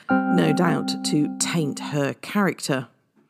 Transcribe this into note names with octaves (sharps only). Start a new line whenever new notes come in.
G3 C4 G5 F6